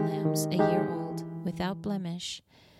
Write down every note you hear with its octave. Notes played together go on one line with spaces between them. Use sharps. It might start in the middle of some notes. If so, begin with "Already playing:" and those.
Already playing: D#3 G#3 D#4 G4
D#3
G#3 D#4 G4
E3